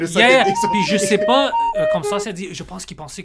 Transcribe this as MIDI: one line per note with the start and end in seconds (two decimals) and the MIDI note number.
0.25 0.36 72
0.40 0.53 79
0.55 0.84 82
0.88 1.17 74
1.17 1.45 75
1.52 1.72 82
1.74 1.96 75
2.03 2.22 68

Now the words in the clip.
Yeah, sont- Puis je sais pas, euh, comme ça, ça dit, je pense qu'il pensait